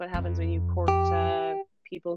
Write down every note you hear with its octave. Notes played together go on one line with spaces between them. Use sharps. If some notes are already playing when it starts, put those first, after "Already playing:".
F2
G4